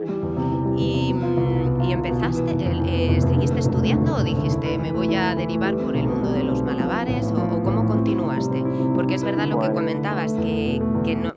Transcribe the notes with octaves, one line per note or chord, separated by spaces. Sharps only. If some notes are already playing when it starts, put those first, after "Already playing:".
Already playing: E3
G3
E2
C3
E3
G3
E2
C3
B3
F4
C2
B2
B3
F4
C2
B2
E3
B3
F1
F2
E3
B3
F1
F2
D3
A3
E1
D2
D3
A3
E1
D2
E4
B4
E3
A3
E4
B4
E3
A3
G3
C4
B1
B2
G3
C4
B1
B2
F3
B3
A1
A2
F3
B3
A1
A2
C4
E4
C3
G3
C4
E4
C3
G3
E4
B4
D3
A3
E4
B4
D3
A3
A3
E2
E2
B2
A3
E2